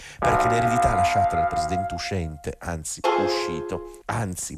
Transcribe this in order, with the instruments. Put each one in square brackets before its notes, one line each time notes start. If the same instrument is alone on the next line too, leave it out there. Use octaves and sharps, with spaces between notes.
[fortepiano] B1 [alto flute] F5
[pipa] F4 G#4 A4 C5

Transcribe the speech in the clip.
perché l'eredità lasciata dal presidente uscente, anzi uscito, anzi